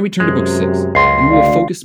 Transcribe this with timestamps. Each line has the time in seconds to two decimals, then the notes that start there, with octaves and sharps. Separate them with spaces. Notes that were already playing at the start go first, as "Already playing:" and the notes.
0.20 F#2 C3 G#3
0.95 C#2 C6 C7
1.31 D2 D5 F5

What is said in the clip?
we turn to book six, and we will focus